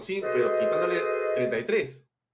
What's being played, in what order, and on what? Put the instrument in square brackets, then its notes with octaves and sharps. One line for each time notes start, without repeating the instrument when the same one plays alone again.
[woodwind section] F#4 G#4 A4 B4 C5 D#5